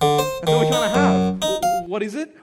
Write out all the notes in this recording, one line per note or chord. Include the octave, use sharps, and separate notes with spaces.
D3
C5
D#3
D#4
F#2
D#4
F5